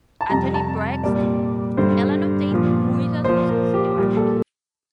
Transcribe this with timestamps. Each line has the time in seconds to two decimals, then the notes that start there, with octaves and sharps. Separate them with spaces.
0.21 A5
0.29 F2 C3 G3 A#5
0.54 A5
1.03 A#2 G3 D5
1.77 G2 D3 G3 C5
2.51 A#2 F3
3.24 A#2 C5
3.28 F3
3.49 A#4
3.74 G4
3.98 A#2 G3
4.17 A4